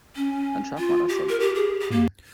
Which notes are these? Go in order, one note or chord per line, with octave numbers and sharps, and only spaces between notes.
C#4
F4
G4
A#4
G4
G#4
G4
A#3